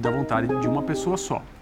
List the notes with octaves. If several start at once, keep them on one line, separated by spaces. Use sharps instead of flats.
D#4 A#4 A#5
D#4
C4
C4 G#4 G#5
D#4
C4
G4
G4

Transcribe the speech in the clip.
da vontade de uma pessoa só.